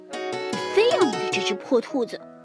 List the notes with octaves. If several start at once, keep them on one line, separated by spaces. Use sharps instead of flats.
D#4 F#4
F#4 A4
A2 F#3 G#4 B4
F#4
G#4
F#4 A4
F#4 A4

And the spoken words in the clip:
：“你非要你的这只破兔子，